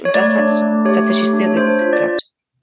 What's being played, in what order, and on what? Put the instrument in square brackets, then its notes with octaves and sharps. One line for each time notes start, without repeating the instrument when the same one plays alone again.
[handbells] C#5
A3 D5
D4
A3
G4 C#5
A3
D4
C#5
D4 C5
F4
D5